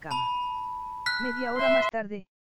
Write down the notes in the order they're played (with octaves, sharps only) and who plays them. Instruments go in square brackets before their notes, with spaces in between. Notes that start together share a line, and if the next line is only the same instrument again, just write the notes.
[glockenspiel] A5 B5
F6 F#6 B6
[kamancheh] E5 C6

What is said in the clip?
cama. Media hora más tarde,